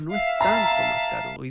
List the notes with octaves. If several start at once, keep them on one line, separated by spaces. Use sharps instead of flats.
E5 F5
F5 A5 A#5